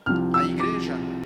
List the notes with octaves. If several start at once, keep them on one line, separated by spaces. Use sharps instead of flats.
C2 C3 F3 F6
E6
D6